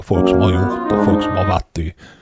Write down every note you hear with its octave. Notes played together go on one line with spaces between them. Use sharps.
F#2 A#3
A#3
B3
F4
D#4
G#2
D4
D#4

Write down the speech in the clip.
Folk som har gjort det, folk som har varit i